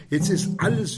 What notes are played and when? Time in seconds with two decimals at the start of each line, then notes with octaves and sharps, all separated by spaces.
0.20 E3 G3
0.62 A#2 C#3 E3 F3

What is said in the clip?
jetzt ist alles,